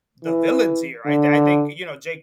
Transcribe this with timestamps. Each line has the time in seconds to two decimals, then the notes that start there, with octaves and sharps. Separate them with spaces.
0.24 E3
1.05 D3